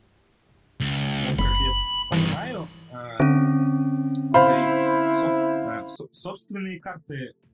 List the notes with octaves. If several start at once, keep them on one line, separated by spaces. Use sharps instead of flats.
C#2
F#1 B5
G2 D#3 E3
D3 C4 C#4
E4 C5 F5 B5